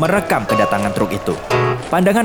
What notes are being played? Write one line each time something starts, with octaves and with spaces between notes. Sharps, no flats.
E3
C#5 D#5
B2 D3 G#3 A3